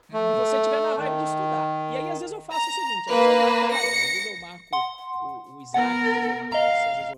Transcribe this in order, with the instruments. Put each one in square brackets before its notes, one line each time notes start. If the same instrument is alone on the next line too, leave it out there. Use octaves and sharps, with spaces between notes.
[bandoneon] A3
D#3
[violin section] A#5
A#3 B4
A#6 C#7
[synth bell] F#5 C6
[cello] B3 A#4 [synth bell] F#5
[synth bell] D#5 A#5 [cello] F5